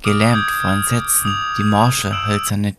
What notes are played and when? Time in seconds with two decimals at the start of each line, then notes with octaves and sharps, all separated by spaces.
0.04 D6 D#6 F6 D7
0.33 D#6 G6 G#6 D7
1.25 D#6 F7
1.95 F7
2.12 D#6 E6 D7 E7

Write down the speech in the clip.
gelähmt vor Entsetzen die morsche, hölzerne